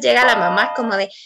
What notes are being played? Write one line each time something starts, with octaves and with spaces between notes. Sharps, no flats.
D5 D#5 F5 A5 B5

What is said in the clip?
llega la mamá como de,